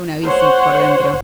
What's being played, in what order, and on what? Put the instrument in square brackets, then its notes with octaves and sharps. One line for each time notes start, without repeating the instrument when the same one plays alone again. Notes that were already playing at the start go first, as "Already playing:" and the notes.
[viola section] C5 C#5 F#5